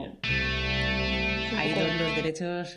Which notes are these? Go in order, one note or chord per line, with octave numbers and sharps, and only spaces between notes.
C2 C3 A3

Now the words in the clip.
mía. Ahí poco- los, los derechos...